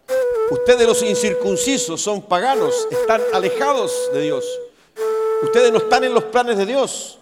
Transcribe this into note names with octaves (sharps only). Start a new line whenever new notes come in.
C5
B4
A4
B4
A4
B4
A4
B4
A4
B4
A4
B4
A4
C5
B4
A4